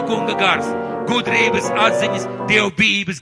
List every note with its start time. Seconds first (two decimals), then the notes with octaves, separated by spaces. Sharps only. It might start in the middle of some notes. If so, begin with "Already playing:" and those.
Already playing: C#3 E3 A#3 B4
0.12 C#3 E3 A#3 A#4
0.32 G4
0.51 D3 F#3 A#3
0.88 D3 F#3 A#3
1.26 A#2 F#3 B3 A#4
1.46 B4
1.64 A#2 F#3 B3 C#5
1.83 D5
2.01 B2 G3 B3 E5
2.40 B2 G3 B3